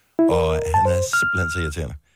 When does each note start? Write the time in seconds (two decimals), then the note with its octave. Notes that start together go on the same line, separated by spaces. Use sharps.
0.19 E4
0.31 A#4
0.74 A5
0.85 C5
1.13 F6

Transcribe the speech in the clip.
Og han er simpelthen så irriterende.